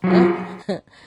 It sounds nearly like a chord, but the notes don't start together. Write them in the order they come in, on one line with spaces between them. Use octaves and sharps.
F#3 F4 G#4